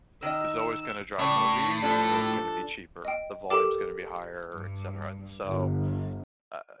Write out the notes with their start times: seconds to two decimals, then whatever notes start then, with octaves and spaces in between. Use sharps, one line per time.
0.23 D#3 D#5 E6
1.19 A2 C#3 D5 C#6
1.82 F3 G3 D4 A4
3.05 D#5 G5
3.50 G4 A4 A#4 G5 D6
4.52 G2
5.45 G1